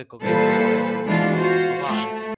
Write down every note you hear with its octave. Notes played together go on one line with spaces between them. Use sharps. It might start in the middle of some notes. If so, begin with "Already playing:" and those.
A#2 E3 G3 A4 B4 C5
B2 E3 G#3 B3 D4 F4
F4 F#4 C5
A3